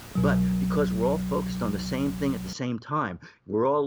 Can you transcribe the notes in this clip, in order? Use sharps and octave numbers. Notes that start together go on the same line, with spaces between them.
C2 B2 F#3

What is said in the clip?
But because we're all focused on the same thing at the same time, we're all